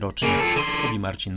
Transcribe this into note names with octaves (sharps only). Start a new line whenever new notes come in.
C#3 A#3
F4 A4
D3 C6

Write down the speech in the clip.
rocznie, mówi Marcin